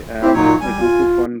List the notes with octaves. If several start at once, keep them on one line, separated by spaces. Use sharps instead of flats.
C4 E4 G4
A#2 F#3 D#4 C#5
G3 G#5
F4